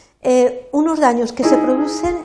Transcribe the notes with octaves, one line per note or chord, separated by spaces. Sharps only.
D#4 E4 G#4